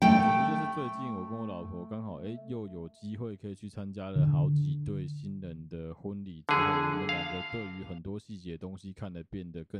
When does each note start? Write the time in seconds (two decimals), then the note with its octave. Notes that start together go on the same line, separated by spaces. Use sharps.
0.02 A3 G5
4.16 D3
6.49 D3 G#4
7.09 F5